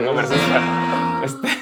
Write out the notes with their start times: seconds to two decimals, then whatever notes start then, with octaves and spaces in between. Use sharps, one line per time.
0.30 E2 A#3